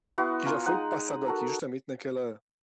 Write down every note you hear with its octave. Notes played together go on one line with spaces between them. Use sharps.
B3 E4 F#4 C6
F4 G#5 A#5
G#3 D#4 D#5 F#5
F#4 A4 A#4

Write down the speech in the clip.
que já foi passado aqui justamente naquela